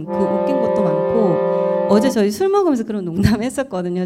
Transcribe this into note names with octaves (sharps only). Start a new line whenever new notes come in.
F3 G3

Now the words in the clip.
그 웃긴 것도 많고 어제 저희 술 먹으면서 그런 농담 했었거든요.